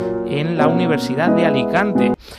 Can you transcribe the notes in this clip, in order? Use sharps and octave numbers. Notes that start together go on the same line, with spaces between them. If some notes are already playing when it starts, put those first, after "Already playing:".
Already playing: A#2 F#3 A#3
B2 A#3 C#4 F#4
G#3 B3 E4 B4 D#5
B2 G#3 B3